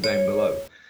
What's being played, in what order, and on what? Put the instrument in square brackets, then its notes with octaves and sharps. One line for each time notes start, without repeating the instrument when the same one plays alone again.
[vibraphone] C#5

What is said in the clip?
down below?